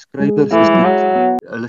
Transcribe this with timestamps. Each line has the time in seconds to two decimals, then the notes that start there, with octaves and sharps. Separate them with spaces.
0.19 G#3
0.52 E3 A3
0.62 G#3
0.73 F#3
0.84 F#3 G#3
1.15 B3